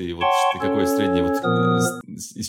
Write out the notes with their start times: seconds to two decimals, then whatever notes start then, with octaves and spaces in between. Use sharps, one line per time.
0.21 C#5 F#5 G5 A5 C6 C#6
0.61 C#4 A4 C#5
1.44 A#2 F3 B3 A#4 D#6